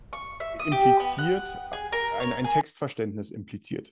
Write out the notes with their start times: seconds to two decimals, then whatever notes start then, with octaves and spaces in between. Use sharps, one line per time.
0.13 C#6
0.40 E5
0.59 D#6
0.72 G4
1.00 B3
1.18 F#5
1.73 G#4
1.92 A#4
2.20 C#5
2.44 G#4